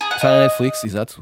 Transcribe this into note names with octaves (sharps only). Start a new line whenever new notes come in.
G#4
F#5
D#5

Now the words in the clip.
Está na Netflix, exato.